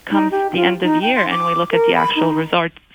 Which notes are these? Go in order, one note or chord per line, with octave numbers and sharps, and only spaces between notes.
D#4
G4
F4
D#4
G5
C6
D6
A#4
B5
D#4